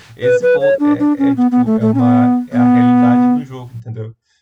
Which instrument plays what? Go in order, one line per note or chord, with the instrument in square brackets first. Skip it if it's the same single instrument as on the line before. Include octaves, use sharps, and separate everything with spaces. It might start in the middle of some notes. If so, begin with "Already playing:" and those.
[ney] B4
B4
C#5
D4
D4
C#4
B3
B3
A3
A3
C#4
B3
B3